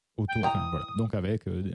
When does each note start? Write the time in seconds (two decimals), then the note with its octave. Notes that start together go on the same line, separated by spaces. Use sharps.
0.28 G5
0.43 E3 G5 A#5 D#6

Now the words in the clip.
autour. Enfin, voilà. Donc, avec